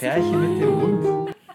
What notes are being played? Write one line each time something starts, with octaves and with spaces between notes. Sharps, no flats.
G#2 F4
F4
E3
F#4
G#4
D#3 G4
G#4
D#3 G#4
G4
E3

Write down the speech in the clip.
Pärchen mit dem Hund.